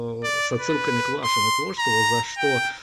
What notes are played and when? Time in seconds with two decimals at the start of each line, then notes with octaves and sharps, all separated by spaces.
0.24 D5
0.60 B4
1.24 C6
1.79 A#5
2.38 G5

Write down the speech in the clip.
с отсылками к вашему творчеству, за что,